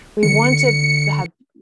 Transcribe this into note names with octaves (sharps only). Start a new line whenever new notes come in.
D3 C#7